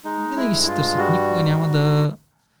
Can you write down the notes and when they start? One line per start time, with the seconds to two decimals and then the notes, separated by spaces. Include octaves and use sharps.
0.05 G#3 D#4
0.36 E4
0.52 G2
0.63 E4
0.67 F4
0.98 G3 F#4
1.44 G#2